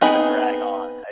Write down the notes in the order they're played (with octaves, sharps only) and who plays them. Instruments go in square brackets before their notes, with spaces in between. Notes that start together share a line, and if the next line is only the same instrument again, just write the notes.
[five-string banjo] B3 C4 D#4 G#4 B5